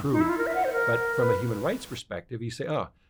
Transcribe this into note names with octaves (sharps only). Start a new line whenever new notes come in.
D#4
E4
F4
A#4
E5
F#5
C5
A#4
B4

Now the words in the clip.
prove but from a human rights perspective you say ah